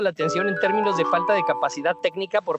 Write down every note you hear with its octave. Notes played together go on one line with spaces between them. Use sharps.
D4 G#4 B4 D5 E6
G#6
F#6
A5
G#5
B5
D4 F#4 B4 C#6
D6
B5
A5